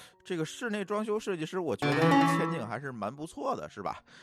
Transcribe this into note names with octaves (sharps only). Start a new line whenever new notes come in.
D3
C3
E3
C#4
E3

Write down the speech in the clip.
这个室内装修设计师，我觉得前景还是蛮不错的，是吧？